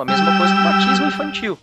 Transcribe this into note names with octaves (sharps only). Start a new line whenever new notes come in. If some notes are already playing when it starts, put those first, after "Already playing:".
G3 G5 E6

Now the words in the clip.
A mesma coisa com o batismo infantil.